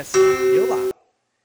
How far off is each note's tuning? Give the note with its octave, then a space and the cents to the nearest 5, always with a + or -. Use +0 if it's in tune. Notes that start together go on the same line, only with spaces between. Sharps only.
C4 +0 F#4 +40